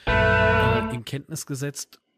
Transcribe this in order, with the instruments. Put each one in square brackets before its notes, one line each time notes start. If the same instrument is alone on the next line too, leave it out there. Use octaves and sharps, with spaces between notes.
[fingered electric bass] A#1 F#2 [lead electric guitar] A3 [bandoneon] B4